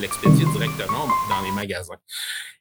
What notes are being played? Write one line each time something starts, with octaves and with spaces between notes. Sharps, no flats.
D6
C3 D#3 G3 C#6
C6
D6
C#6
C6
B5